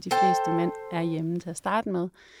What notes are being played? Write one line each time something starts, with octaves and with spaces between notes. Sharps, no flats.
A4 C5 G5